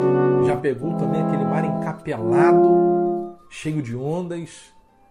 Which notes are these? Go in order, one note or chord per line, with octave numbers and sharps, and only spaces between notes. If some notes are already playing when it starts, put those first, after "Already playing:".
Already playing: C#3 F#3 B3 D4 F#4
E3 G#3 C4 E4
F3 G#3 C#4 F4